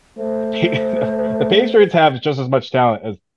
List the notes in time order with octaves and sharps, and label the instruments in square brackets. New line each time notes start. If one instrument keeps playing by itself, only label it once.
[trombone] A3 [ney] C5